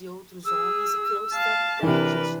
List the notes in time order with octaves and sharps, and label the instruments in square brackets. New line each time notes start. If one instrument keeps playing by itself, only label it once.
[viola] G#4 [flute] E6
[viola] F5 A5
[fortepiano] C3 E3 [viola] D4 B4 [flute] A#4